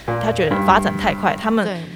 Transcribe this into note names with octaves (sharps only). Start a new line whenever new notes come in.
A#2
G2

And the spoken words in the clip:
她觉得发展太快，他们对，